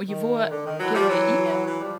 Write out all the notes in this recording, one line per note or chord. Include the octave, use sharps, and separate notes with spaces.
D#3
D3
D#3
E3 F#3
F3 G3
E3 F#3
E3 F#3
F3 G3